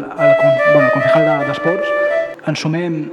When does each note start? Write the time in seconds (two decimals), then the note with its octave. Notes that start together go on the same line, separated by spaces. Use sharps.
0.18 E5
0.38 E5
0.58 D5
0.78 D#5
0.98 E5
1.39 D5
1.79 D5
2.09 E5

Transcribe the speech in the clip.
al, bueno, al concejal d'Esports, ens sumem